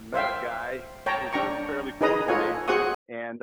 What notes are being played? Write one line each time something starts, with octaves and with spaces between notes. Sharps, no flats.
C5 E5 F5 G5
C#5 G5 A5 A#5
D4 G5 A#5 C#6
D#4 G#4 B4 D#5 A#5 D#6
F4 A4 C#5 F#5 G#5
F#4 G#4 C5 F#5 C#6 D#6